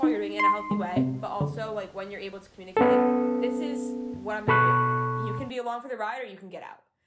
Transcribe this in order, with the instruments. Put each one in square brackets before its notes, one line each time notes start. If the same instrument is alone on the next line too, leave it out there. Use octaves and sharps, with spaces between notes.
[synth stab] D#4
C6
G#3
C3
D3
[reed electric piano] B3 C#4 A4
B2 A4 B5 C#6 F#6